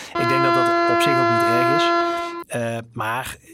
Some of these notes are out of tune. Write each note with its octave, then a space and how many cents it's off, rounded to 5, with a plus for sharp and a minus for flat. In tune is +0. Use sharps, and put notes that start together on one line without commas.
F4 -35